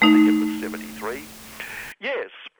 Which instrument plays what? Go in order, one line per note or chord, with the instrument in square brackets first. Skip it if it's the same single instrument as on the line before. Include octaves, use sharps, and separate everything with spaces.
[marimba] A3 D#4